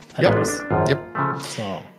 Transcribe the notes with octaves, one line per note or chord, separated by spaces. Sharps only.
A1 G#2 G#3 B3 F4
D4
D4
D4
G#1 F#2 F3 F4
C#3 F3 A3